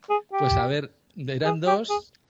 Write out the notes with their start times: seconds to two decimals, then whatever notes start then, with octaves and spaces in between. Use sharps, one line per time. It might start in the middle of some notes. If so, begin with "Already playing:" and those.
0.10 G#4
0.33 G4
1.45 G#4
1.67 G4
1.90 G#4